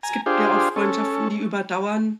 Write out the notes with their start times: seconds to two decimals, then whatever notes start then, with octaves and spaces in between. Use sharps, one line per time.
0.03 G#5 A#5
0.26 D4 F4 G4 G#4 C5
0.76 C#4 A4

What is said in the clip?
Es gibt ja auch Freundschaften, die überdauern,